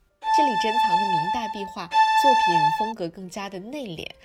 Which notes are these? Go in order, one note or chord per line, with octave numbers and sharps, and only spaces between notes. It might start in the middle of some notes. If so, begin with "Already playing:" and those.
A5
A5